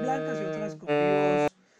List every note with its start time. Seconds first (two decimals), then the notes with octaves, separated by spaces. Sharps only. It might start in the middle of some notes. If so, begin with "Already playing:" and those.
Already playing: D#3
0.88 D3